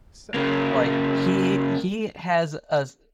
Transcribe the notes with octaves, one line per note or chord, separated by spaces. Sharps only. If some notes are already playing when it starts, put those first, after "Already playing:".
C#3 A#3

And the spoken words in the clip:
So- like well, he he has a